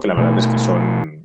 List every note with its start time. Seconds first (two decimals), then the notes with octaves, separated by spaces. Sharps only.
0.17 B2 A3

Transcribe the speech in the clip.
que la verdad es que son,